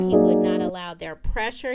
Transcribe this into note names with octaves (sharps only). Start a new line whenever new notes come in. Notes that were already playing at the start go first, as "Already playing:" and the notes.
Already playing: F#3
A#3 D#4 G#4 D5